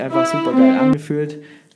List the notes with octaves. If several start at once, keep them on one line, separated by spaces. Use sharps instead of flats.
E4
C4